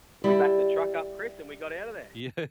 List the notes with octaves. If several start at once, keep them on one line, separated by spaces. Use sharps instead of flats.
G3 E4